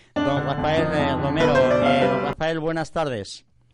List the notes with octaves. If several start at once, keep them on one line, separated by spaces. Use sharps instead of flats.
F2 D4
D3
F2
F3 D#4
F2
D3
B1 B4
C5
B2
D5
B1 F5
G3 B4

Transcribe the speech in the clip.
don Rafael eh, Romero. don Rafael, buenas tardes.